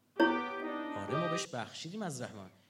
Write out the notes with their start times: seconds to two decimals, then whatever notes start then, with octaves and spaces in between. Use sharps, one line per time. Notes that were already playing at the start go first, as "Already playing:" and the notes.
0.20 B3 E4 G4 C#5 G5
0.61 D4 D#4
1.08 G4 D#5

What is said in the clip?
آره ما بهش بخشیدیم از رحمان.